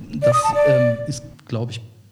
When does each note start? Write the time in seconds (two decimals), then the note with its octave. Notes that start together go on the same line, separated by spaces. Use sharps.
0.22 D5
0.33 D#6
0.44 A5
0.54 D5